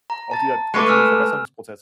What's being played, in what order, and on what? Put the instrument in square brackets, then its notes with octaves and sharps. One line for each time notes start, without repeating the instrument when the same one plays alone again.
[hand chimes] A#5
A5 A6
[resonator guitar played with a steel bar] G#3 A3 B4 [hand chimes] D6 C#7
[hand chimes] G#5 E6 F6